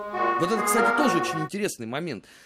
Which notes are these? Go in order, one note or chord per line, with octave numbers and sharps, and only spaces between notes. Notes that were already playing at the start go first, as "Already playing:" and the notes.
Already playing: G#3
A#2 F#4
B3
G#3 B3 G#4
A#2 A#3 A#4
G#2 F#4
G#2